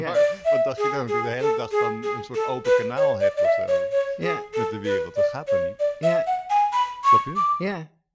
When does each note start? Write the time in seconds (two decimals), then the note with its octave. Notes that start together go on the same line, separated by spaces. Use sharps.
0.15 D5
0.45 E5
0.78 G#4
1.08 G#4
1.41 A4
1.71 G#4
2.03 G#4
2.35 A4
2.66 B4
2.97 C#5
3.21 D5
3.37 D5
3.45 E5
3.68 C#5
3.92 C#5
4.22 G#4
4.54 A4
4.85 B4
5.16 D5
5.48 C#5
5.80 D5
6.03 E5
6.27 F#5
6.50 G#5
6.73 B5
7.04 C#6
7.36 D6